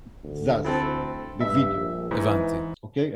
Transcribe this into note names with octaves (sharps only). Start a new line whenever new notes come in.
D2
E3 C4 A4
G2 E5
A#1
G#2 E3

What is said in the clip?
זז בווידאו. הבנתי. אוקיי?